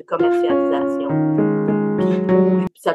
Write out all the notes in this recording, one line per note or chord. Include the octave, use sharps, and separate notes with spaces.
F4
C#4
C#4
D#3
G#3
G#3
F#3
F#3